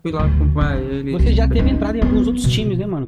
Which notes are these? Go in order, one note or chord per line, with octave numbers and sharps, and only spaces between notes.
D2
D4
C2
C#4 D#4
B3
B2